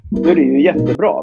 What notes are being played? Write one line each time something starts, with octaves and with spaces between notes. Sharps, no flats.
G3 B3 E4 A#4
B2 G#3 D#4 A#4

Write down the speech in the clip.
då är det ju jättebra.